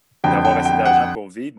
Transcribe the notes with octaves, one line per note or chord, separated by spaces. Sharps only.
F2 D3 G5
G5
G5
F#5